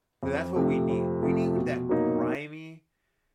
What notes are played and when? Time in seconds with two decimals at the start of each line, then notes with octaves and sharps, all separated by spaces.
0.23 F2
0.56 C3 F3 A3
0.89 F2
1.23 C3 F3 A3
1.56 B2
1.89 F#3 A#3 D#4